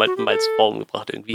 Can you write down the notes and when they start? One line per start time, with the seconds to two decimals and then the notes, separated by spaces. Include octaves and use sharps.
0.06 F#4
0.17 G4
0.27 A4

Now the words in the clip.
halt als Frau umgebracht irgendwie.